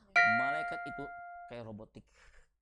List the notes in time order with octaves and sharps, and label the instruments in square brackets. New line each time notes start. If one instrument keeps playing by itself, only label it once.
[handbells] F5 F6 [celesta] A#6 B6 D7